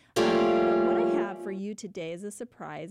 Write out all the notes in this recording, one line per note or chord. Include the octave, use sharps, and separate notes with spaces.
F3 G3 A3 A#3 C#4 F4